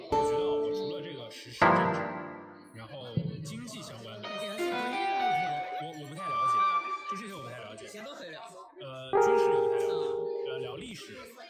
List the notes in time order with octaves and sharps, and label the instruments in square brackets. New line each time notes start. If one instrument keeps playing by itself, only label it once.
[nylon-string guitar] D4 A4
[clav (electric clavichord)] G2 D#3 F3 A#3 D4 E4
[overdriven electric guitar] D#5
F4
B3
G4
F#5
[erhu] D6
[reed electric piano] G4 G#4 A#4